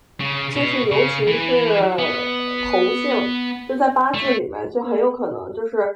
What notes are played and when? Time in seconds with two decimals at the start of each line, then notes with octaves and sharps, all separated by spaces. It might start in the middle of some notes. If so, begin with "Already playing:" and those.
0.20 C#3
0.56 B2
0.92 C#3
1.27 E3
1.99 B3
4.14 A3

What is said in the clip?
就是尤其是同性，就在八字里面就很有可能，就是